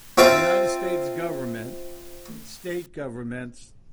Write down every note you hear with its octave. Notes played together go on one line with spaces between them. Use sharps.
C4 F4 E5 G5 A5